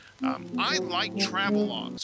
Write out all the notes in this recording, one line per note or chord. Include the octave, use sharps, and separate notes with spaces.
A2 C4
F3
G#3 B3
F#3 C4
A2
F#3
G3 A3
D4
C#3 G#3
F#3
B3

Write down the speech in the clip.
Um, I like travel logs.